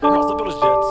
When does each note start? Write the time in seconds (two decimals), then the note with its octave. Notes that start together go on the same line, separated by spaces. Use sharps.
0.02 D4 A4 D5 A5 D6
0.62 G4 D5 A5 D6